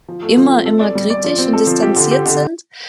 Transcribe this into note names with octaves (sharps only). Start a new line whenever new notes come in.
F3
A3
F3
C4
A4
D5
G3
D5
F3
C4
A4
F3
G4
D3
G4
D3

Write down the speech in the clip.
immer, immer kritisch und distanziert sind.